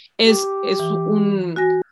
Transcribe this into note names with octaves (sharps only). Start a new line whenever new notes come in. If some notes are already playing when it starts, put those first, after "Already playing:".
G4
E3
F#4 G#5 A#6